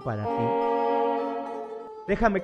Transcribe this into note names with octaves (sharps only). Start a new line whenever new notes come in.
A#3 C#4